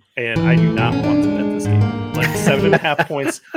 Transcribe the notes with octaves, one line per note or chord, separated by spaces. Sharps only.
E3
A3
B2
C#4
D4
G#3
G#2
A#3
D#3
G#3
G3